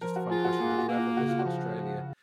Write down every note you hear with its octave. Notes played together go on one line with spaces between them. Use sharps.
F3 A#4
F#4
F4 G#4
F#4
A#3 G#4
G#4
F#4
A#3
F4
C#3 F#4
F4
F#4
F3
C#3